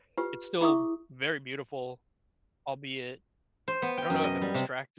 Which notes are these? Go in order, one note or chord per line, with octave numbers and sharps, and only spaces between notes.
F4 G4 B4
E4 G#4 E5 C#6 D#6
C5
B3
G5
F#2
D#5
G3
C3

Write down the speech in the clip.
it's still very beautiful, albeit I don't know if abstract